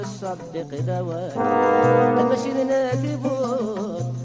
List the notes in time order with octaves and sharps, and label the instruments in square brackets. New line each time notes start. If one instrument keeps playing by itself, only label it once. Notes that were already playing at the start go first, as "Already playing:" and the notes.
[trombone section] G#2 A#3 B3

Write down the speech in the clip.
الصدق دواني. المشي ناكبوت